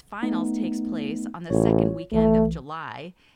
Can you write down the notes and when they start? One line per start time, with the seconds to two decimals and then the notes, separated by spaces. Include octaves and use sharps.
0.23 A3 B3 D#4
1.50 A1 F4 C#5
2.12 B1 E3 A3